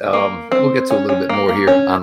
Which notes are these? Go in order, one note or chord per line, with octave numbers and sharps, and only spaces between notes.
A#3
C4
C#4
C#4
A#3
A#3
C#4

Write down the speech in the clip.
um, we'll get to a little bit more here on